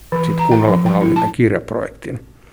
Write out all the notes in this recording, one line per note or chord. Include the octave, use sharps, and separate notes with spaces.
E3
A#5
G5
F3
G5
E4
A5